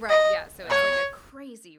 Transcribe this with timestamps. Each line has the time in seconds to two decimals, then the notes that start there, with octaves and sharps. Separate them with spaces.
0.09 D#5
0.70 C#5